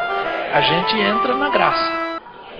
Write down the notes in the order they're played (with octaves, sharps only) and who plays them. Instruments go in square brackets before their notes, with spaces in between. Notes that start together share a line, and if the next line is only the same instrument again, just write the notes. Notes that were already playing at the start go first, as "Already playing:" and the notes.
Already playing: [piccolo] F5
[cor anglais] G4
E4
[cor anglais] E4 [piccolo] A5
[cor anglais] G4
[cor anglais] A4 [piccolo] B5
[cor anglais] F4
[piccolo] E6
[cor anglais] G4 [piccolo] D6
[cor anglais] G4
[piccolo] B5
[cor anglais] F4 [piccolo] C6
[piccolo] D6
[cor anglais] E4 [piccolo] E6
[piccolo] E6